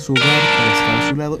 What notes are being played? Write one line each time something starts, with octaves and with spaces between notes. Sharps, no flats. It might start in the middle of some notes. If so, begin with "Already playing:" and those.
D4 A#4